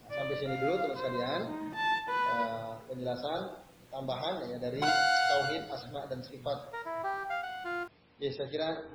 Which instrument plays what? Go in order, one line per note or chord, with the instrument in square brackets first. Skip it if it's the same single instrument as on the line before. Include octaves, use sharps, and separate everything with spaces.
[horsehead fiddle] D5
F5
C5
D#4
A5
B4
[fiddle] F5 F#6 [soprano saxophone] F#5
[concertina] A#4
E4
G4
F5
F#5
F4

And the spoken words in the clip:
sampai sini dulu terus kalian uh, penjelasan tambahan ya dari tauhid asma dan sifat. Ya, saya kira